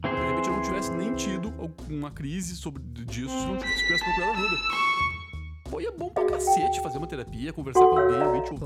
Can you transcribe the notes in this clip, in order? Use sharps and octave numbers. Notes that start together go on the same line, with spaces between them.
E3 C4 G#4 C5
C4
B6
A5
E6
C#6
F#4 G#4 D#5 F5
G5
F#4 A4 F#5 C6
F#4 C#5 F5 E6
D5 D#5 F5 A#5